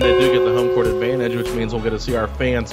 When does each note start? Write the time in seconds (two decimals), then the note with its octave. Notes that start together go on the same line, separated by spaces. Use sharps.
0.01 F#4 C5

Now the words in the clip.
They do get the home court advantage, which means we'll get to see our fans